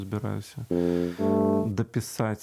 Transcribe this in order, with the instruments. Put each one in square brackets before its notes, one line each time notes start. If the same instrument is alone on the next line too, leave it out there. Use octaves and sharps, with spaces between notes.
[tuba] F2
[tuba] G2 [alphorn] A3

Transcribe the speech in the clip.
збіраюся дапісаць